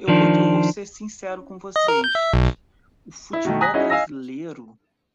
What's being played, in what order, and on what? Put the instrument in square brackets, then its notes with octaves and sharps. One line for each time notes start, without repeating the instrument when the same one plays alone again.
[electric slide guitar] D#3 F3 D4
[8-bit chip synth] D#5
A#4
G6
E5
B1
[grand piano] E4
B2 D#3 A3
G#5 A#5 D#6 F#6 A#6 B6
C#4 D#4 E4 F#4 G#4 D#5
D#5 F5 G#5 E6 A#6